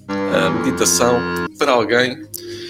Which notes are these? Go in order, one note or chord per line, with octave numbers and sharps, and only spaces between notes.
G2
E2
F2